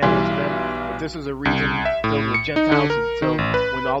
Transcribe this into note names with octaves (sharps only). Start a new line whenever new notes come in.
B1 E3 G3 C6
C2
E5
A2
C#7
D#4
D3
A#4
D#3
A1
B4